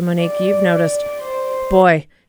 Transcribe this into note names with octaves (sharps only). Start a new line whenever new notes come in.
D5
D5
C5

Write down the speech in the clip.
Monique, you've noticed, boy,